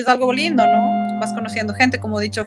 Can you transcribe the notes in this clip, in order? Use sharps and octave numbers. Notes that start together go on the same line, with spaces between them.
B2 G#3
F5
G2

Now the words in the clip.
es algo lindo, ¿no? Vas conociendo gente, como ha dicho